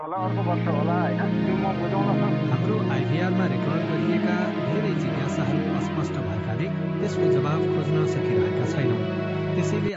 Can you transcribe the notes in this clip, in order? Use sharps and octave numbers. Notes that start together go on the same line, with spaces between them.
A#2 F3 G#3 D#4
E2 C3 D#3 G#3 D#4 F4
A#2 F#3
A2 F3 G#3 E4
D#4
E4
F#2 D#3 G3 D#4 F4
E4
E4
E4
F#2 D#3 F#3
G#2 D#3 F#3 E4 F#4